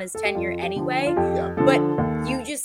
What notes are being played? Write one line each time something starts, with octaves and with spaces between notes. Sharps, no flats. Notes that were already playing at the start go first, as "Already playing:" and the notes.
A4
G4
F2 F4
G4
D3 F3
F4
F2 G4
D3 F3 A4
D#2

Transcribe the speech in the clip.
his tenure anyway. Yeah. But you just